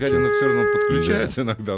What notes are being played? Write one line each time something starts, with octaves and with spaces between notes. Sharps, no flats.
G#4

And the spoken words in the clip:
гадина, все равно подключается иногда.